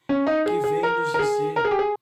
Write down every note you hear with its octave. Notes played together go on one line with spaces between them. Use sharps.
C#4
D#4
G#4
G#4
A#4
A#4
G#4
A#4
G#4
G4
G#4